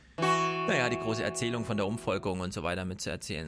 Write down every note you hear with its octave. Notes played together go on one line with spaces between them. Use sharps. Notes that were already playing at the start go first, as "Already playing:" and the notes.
E3 F#4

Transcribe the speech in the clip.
naja, die große Erzählung von der Umvolkung und so weiter mitzuerzählen.